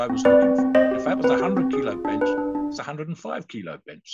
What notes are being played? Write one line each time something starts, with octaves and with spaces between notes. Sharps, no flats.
C4
C4 B4 D5
C4
C4
C4 C5 D#5
G4
C4
C4 B4
G4
C4
G#4
F4
D4
D4 B4
D4
D4